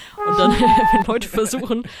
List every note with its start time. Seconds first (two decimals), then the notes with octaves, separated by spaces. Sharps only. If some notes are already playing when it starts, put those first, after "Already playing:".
0.19 G#4
0.62 A5